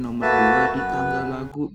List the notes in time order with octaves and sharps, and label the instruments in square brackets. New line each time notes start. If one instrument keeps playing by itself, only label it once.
[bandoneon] A3 A#3 F#4 B4 E5 A5
F#2 B3 B4
C#3